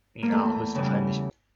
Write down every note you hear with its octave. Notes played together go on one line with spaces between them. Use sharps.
A#3
E2 A3
C#3 E3 G3